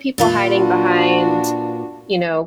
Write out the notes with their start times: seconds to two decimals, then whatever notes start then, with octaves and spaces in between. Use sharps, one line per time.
0.18 A#2 F4 B4
0.51 D4 F#4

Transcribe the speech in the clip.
people hiding behind, you know,